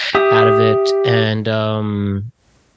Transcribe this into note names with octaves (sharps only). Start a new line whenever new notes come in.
G4 E5 D#6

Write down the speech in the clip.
out of it, and um,